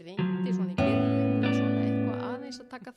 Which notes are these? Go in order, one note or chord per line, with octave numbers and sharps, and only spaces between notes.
F3 F#3
A2 B3 C#4
B3 D5